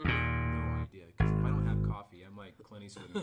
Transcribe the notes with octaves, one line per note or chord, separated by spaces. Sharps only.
D#2 A#2
G#1